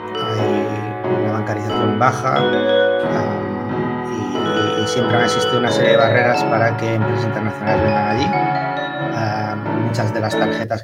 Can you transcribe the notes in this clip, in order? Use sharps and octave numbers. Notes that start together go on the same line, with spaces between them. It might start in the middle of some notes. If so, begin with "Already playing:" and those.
Already playing: G#2 F#3 A3 B4
A4
G#2 G#3 C#4 F#4
G#2 G#3 C#4 F#4
G#2 G#3 B3 F#4 A4
G#2 G#3 B3 F#4 B4
C#5
B4
E2 B2 G#3
E2 B2 G#3
G#1 F#2 E3 G#3 A4
B4
A4
B4
A4
B4
G#1 F#2 E3 G#3 A4
B4
A4
B4
A4
F#2 C#3 E3 G#3 C#5
D5
E5
F#5
F#2 C#3 E3 G#3 A5
D2 C#3 F#3 C#4
D2 C#3 F#3 C#4 A5
G#5
G#5
D2 C#3 E3 F#5
E5
D5
D2 C#3 E3
F#2 E3 A3 D4 A4
F#2 E3 A3 D4 A4 D5